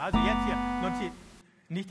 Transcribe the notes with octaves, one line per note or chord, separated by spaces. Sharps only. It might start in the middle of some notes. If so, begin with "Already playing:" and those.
F#1 A3 B3 A#5 D6